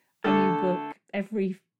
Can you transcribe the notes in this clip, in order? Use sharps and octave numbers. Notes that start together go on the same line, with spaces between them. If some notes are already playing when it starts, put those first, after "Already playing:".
D3 A3 A4